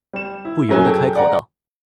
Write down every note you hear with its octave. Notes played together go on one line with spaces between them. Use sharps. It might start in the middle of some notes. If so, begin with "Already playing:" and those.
G3 E7
E4
F#2 F#3 G#5
G#4 A4 G5
D5 F#5 A#5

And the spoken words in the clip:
不由得开口道